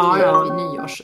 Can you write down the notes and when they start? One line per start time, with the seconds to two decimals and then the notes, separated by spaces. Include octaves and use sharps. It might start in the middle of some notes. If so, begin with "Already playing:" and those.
Already playing: F#4
0.20 C#5
0.34 C#6
0.50 C#4
0.78 C#4